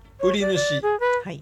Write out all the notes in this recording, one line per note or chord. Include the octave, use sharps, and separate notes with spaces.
C#5
D5
D5
G#4
B4